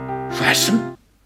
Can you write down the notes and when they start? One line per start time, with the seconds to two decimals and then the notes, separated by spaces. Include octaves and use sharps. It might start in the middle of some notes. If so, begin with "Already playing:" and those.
Already playing: C2
0.08 G4
0.30 F4
0.39 C3 E4
0.62 F4
0.78 F4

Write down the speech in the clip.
Fressen?